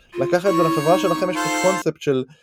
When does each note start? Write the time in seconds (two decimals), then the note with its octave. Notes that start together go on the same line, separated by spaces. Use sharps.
0.14 F4
0.46 E4 C#5 C#6
0.77 D#4
1.36 F4 A4 C5